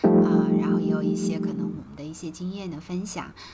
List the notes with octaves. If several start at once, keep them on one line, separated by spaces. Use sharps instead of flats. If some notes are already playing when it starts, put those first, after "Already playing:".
F3 G3 A3 D#4 G4